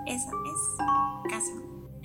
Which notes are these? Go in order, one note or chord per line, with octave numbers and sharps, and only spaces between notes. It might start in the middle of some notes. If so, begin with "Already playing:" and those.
Already playing: D4
G#4
D4 B5
C#6
B5
F4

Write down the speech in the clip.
Esa es casa.